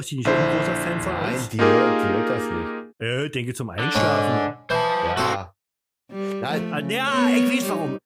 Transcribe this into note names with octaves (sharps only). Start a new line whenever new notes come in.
A#1 D3 E4 C5
A#3 D#4 F4 G4 G#4 A#4
D3
G#2 C#4
E3 C5 A5
C4 F#4 A4 C5
G3
F3 A3
C#3
B3 A#4 C#5
G3 D#4